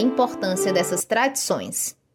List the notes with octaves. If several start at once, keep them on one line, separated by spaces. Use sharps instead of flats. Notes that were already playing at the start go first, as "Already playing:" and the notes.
Already playing: D3 C4 E4
D3 G3 D4 G4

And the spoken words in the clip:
importância dessas tradições.